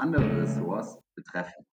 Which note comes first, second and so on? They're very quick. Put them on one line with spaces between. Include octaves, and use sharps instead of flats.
C#3 G#3 A3